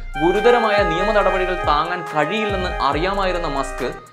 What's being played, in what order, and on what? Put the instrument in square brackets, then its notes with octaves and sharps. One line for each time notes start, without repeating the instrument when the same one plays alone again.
[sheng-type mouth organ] G5
G#4
G#4
D#5
G5
G#4
G#4
D#5
G5
G#4
G#4
D#5
G4